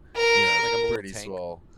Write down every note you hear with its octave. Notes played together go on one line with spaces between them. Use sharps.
A#4